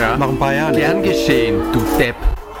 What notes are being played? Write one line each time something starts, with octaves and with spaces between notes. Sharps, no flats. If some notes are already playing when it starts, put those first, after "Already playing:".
A#3 E4 G4
A#3 C#4 E4
E4 G4 A#4 E5
C#4 E4 A#4 D5
A#3 E4 A#4
A#3 E4 G4
D4 A#4 C#5 F#5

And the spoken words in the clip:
Ja. Nach ein paar Jahren. Gern geschehen, du Depp.